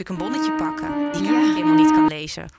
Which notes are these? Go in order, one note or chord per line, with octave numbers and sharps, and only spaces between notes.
D#4
D4
D#4
D#4